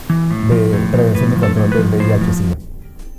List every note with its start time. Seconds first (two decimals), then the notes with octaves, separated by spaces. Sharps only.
0.10 E3
0.31 A2
0.52 F3
0.73 A2
0.94 F3
1.14 A2 B4
1.36 F3
1.43 A4
1.57 A2
1.72 B4
1.78 F3
1.99 A2 C5
2.21 F3